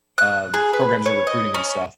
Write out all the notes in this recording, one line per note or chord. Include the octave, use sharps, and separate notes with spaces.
F#6
G#4
B4
C#5
D#5
C#4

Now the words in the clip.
um, programs are recruiting and stuff.